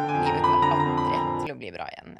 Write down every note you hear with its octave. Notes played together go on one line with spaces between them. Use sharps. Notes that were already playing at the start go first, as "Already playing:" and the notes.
Already playing: D3 G5
G#5
F2
A#5
F2 B5
D3 A#5
A#5
F2
B5
F2
A#5